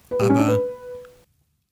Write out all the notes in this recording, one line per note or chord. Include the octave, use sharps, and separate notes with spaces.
B4
G3
C#4
D4
B4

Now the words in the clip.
aber